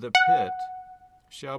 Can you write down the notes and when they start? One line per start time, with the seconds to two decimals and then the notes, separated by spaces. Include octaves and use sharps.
0.15 F#5